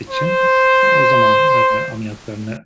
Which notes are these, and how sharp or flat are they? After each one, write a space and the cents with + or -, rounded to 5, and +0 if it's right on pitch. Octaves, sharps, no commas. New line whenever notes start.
C5 +0